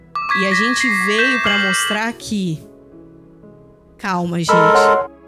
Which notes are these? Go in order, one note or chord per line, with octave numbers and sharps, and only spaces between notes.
D6
C#6 D6 G#6 B6
A#6 B6
C7
G6 B6 E7
D6 F6 C7 F#7
G#3 A4 A#4 B5 E6
C#5 F#5 C6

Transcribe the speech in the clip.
E a gente veio para mostrar que Calma, gente.